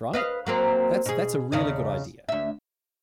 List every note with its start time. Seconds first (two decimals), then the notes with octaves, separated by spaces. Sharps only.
0.13 B4 D#5 F5
0.46 F#3 A#3 C4
1.06 B2 G#4
1.52 E2 C#3 D#5
2.29 D2 E5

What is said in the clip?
right? That's that's a really good idea